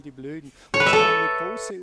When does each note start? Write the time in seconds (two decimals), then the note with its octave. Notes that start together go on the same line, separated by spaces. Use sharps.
0.74 C#5
0.80 B4
0.86 E5
0.93 A4